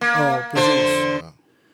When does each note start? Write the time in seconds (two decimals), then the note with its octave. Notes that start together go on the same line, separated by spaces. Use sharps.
0.01 A#3
0.55 D3 D4 C5